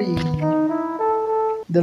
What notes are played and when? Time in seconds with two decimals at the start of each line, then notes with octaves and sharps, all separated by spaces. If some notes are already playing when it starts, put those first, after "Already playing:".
Already playing: B3
0.41 D#4
0.69 E4
0.99 A4
1.27 A4